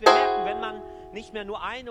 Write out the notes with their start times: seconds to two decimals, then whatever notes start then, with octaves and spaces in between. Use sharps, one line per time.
0.06 E4 F#4 G#4 C5 G5